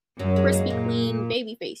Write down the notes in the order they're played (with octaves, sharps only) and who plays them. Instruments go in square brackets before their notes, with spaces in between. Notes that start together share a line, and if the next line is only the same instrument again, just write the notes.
[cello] F#2 [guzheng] F#3
[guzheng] G#3
A#3
[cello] A#2 [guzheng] A#3